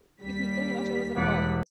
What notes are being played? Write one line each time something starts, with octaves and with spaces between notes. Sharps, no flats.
D#2 G3 B6
E1 B4 D5 F#5